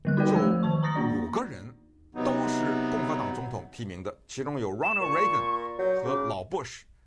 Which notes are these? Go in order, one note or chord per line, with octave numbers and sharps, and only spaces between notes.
D3 G3 F#6
D#4 F#4 A#4 B4 D5 G5
F3 A3 C5 E6
D#3 C5 A5 C#6
A#5 C#6 D#6 A6 A#6
A#3 D4 D5
C3 F#3 B3 D#4
E7
A#2 C#6
F#3 G6
C#3 D6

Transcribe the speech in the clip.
就五个人 都是共和党总统提名的，其中有 Ronald Reagan 和老 Bush